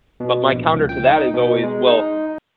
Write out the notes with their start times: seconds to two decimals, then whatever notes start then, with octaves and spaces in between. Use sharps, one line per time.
0.20 B2
0.52 A#1
0.73 C#2
0.89 G5
1.06 D#4
1.34 B2
1.63 G#3
1.87 D#4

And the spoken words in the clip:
But my counter to that is always, well,